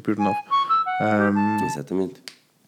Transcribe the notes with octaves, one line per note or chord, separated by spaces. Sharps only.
G#5
C#6
E6
F#5
G4
A5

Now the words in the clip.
Pure Novo. Ahm, Exatamente.